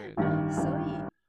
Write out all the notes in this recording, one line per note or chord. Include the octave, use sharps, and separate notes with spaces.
A1 G2 D#3
A1 G2 D#3